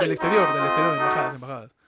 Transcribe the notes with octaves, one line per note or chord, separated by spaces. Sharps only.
A3 C4 D#4 F#4 D#5
A3 C4 F4
A3 D#4 F#4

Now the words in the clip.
del exterior, del exterior, embajadas, embajadas.